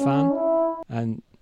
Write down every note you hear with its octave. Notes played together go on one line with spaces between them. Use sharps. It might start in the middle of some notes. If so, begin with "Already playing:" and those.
Already playing: C#4
E4